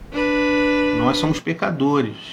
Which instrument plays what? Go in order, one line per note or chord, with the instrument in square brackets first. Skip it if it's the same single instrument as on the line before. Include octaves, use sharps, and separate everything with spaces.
[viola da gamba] D4 B4